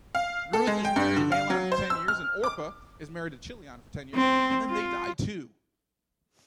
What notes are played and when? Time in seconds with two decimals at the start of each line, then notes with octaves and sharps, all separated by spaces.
0.15 F5
0.53 A4
0.67 G#3
0.85 G5
0.96 G2
1.16 D3
1.32 F5
1.50 F#3
1.72 C5
1.90 E6
2.08 F6
2.44 D6
4.15 C4
4.70 F4